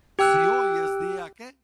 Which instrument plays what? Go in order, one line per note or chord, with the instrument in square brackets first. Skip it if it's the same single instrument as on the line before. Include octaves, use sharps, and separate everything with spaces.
[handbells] G4 G5 E6 F#6